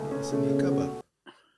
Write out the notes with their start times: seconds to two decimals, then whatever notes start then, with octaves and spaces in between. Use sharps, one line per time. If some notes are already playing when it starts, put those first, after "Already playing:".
Already playing: C#2 B2 A3
0.11 C#4
0.32 C#3 A3
0.51 B2
0.72 F#4